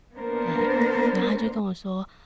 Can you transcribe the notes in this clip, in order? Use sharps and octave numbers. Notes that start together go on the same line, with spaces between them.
A#3 B3 D4 A#4 C5